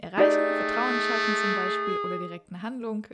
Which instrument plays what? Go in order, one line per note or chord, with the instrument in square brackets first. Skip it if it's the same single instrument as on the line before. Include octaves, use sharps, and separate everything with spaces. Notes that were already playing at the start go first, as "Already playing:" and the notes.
[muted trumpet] A3 [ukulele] D#4 G4 D5 [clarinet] G#4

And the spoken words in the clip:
erreichen? Vertrauen schaffen zum Beispiel oder direkt eine Handlung